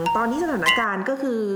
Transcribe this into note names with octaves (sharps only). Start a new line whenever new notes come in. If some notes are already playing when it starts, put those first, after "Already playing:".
A#5
C6 B6 C7 F7 F#7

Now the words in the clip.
ตอนนี้สถานการณ์ก็คือ